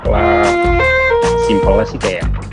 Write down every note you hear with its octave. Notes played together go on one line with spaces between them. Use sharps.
F4
C5
A#4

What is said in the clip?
Lah simpelnya sih kayak